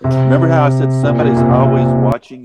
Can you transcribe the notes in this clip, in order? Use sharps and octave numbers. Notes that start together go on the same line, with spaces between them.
C3
A#2
A#2
C3
A#2
C3